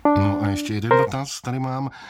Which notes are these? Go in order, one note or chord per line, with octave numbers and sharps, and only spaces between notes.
D4
A#4 C5